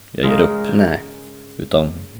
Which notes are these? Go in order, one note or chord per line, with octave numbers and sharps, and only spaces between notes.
C#3 G#3 G#4 A#4